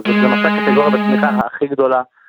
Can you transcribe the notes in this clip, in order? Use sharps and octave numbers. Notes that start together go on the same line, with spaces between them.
G#3